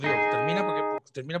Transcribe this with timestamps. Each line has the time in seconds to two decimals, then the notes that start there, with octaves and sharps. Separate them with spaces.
0.04 D#4 G#4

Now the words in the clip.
digo, termina porque, termina